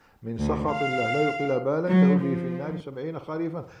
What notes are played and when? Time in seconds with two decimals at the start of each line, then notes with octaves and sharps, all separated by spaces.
0.39 D2
0.70 F5
1.88 F#3
2.21 F3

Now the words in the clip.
من سخط الله لا يلقي بالا تهو به في النار سبعين خريفا.